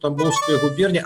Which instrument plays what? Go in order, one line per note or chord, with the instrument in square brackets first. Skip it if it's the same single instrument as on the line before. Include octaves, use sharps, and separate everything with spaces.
[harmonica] B4
D5
A5
C#6
D5